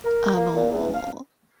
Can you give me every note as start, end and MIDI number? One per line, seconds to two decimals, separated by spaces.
0.04 0.32 70
0.36 0.55 58
0.55 0.67 46
0.70 0.87 40
0.94 1.08 77